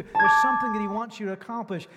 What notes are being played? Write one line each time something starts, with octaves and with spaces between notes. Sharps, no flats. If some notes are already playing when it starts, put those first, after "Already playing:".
A5 D6 G#6